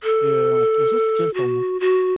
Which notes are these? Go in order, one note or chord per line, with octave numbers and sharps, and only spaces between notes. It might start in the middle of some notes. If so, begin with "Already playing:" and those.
A4
F#4
F#4